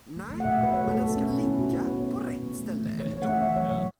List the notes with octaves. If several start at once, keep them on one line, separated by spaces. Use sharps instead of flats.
A3
A3
F#5
B2 E5
B2 B4
A3 C#5
A3 A4
B2 A4
B2 C#4
B3 C#4
B3 E4
B2 F#4
B2 B4
B3 C#5
B3
B2
B2
A3
A3
E3
E3
A3 C#5
A3 C#5
F#5
E3 E5
E3 E5
F#3 C#5
B2